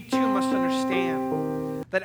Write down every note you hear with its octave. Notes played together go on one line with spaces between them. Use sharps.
C4
C4
G4
D#3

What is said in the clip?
too must understand that